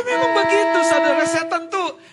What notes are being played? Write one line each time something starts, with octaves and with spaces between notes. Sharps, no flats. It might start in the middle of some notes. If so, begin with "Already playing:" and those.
E4 A#5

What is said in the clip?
memang begitu saudara setan tuh